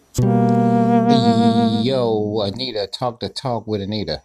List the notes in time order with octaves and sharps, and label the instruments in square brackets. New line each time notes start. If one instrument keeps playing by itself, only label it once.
[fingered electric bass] B2 G3 [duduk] A#3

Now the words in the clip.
Yo, Anita, talk the talk with Anita.